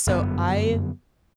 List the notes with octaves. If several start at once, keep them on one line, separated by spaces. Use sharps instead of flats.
G1 F#2 B3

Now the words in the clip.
So I